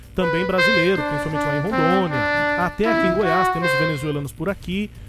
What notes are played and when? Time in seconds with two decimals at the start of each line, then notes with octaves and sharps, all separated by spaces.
0.21 B4
0.58 C5
0.97 D4
1.34 D4
1.72 C4
2.10 D4
2.85 E4
3.23 F#4
3.62 C5